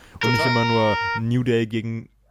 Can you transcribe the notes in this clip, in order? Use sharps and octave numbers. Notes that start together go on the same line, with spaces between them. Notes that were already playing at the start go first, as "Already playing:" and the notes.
A#4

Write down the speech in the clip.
Und Total. nicht immer nur New Day gegen